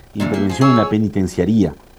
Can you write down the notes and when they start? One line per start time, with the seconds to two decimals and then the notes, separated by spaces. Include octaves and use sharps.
0.20 A#2 D3 E3
0.34 A3 A#3
0.49 F3 G#4 G#5
0.61 G#4 C#5 C#6 E6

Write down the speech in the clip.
intervención en la penitenciaría,